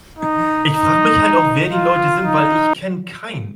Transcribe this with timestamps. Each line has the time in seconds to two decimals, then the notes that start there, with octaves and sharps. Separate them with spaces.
0.19 D#4
0.70 D#4
1.72 F4
2.23 D#4